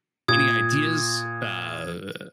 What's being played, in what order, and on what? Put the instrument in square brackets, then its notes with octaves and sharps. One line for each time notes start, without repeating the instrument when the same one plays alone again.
[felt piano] A#2 [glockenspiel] D#6 G#6